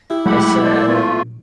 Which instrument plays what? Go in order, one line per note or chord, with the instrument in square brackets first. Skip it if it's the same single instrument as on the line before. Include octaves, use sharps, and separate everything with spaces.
[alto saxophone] E4 [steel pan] G4
[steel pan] F#3 G#3 A3 [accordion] G4 F#5 B5
[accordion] A4 C5 D5
[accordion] A3 F4 [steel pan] B3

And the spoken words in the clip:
essere